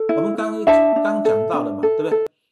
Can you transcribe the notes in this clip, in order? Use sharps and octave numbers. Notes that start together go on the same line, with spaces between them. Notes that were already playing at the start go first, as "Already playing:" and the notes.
Already playing: A4
E4
E4
D4 E5 A5
D4
A4
D4
A4
A4